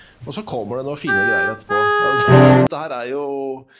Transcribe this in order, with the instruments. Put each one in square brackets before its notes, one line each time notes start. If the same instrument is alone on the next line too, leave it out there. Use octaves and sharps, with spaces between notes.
[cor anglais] G4
G#4
[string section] C3 F3 D4